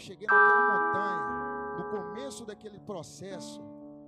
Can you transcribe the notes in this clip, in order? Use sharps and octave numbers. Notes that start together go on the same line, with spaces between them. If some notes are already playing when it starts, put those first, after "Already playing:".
G#4 G#5 B5 D6 E6 G6